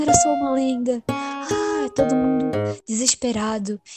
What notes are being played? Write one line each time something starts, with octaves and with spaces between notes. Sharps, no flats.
F5
C#4
G#4
D#3
G#2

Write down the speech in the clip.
era só uma lenda. Ah, todo mundo desesperado